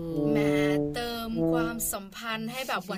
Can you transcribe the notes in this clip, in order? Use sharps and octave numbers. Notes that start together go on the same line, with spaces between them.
D3
E3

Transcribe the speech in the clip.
ยแหมเติมความสัมพันธ์ให้แบบ